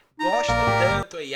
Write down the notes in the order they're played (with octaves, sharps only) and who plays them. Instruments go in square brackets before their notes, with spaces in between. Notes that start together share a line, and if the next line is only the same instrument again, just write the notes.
[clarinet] D#4 [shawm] A#5
[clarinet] D5
[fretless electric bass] A#1 [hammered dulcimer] A#3 [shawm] A#4
[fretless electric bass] A2 G#3 A#3 [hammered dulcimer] G4
[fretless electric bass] F#1